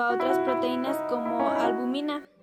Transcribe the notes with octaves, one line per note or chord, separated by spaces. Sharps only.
F#4
E4
F#4
E4
D#4
E4
C#4
D#4
E4
F#4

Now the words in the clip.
a otras proteínas como albumina.